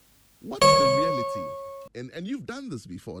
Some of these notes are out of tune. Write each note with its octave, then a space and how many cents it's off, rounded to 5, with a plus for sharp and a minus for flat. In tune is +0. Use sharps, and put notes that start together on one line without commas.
C#5 -15